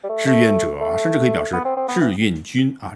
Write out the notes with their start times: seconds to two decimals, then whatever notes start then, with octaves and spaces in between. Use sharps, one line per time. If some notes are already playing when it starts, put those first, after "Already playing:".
0.03 G3
0.09 A3
0.27 A3
0.80 A3
1.53 B3
1.65 C4
1.77 C4
1.88 B3
2.01 E3